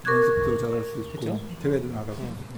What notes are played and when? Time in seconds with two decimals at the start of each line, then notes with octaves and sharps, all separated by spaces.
0.05 A#4 C#6 D6 F#6 G#6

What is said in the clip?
연습도 잘할 수 있고 그죠? 대회도 나가고.